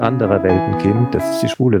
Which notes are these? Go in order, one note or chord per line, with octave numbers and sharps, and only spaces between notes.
C#3
E4
E3 G#5
B3
C#3
E4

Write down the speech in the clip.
anderer Weltenkind. Das ist die schwule